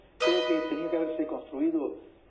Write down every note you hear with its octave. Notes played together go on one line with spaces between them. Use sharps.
B4 D#5 B5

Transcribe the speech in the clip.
creo que tenía que haberse construido